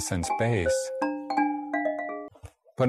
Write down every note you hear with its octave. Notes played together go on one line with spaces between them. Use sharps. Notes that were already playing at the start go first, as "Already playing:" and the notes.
Already playing: D#4
G5
G4 G#5
C5
D4 A#5
G5
D4 G#5
D4 F5
D#5
F5
G#4